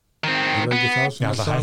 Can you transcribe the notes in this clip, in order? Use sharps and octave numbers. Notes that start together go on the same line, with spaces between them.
D#3 C4
B3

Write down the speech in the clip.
Er það ekki það sem ég er ætla að sal?